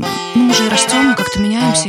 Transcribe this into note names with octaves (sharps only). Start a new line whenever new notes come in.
F3 G4
F4 A4 B4
A3 C4
A3 B3
B4
D#3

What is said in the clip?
ну, мы же растем, мы как-то меняемся.